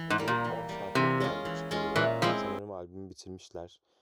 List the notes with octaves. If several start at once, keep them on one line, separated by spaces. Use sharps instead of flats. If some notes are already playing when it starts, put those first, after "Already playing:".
Already playing: E3
G#2
G3 A#3
A#2
E3
G3 A#3
C3 E3
G#3 C#4 F4
E3
G#3 C#4 F4
A#2 E3
F3 G#3 C4 E4